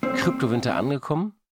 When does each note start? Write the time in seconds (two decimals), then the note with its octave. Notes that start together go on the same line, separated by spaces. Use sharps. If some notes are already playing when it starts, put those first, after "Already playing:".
0.03 C4